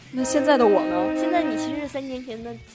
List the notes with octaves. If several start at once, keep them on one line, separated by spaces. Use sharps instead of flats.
C4 D#4